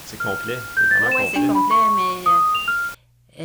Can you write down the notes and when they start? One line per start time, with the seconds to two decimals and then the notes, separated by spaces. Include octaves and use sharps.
0.20 F6
0.77 G6
0.91 A6
1.12 E7
1.36 D4
1.55 B5
1.71 C#6
2.26 D#6
2.55 F7
2.68 F6